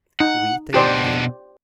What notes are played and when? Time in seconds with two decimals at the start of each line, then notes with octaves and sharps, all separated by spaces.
0.20 D#4 F#5
0.74 B2 D4 G4 C5 D5